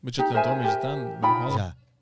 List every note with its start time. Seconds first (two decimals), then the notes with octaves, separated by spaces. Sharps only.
0.19 D#4 G4
0.34 A#4 C5 E5 G#5
0.64 G4 A#4
1.22 D#4 F4 G5 B5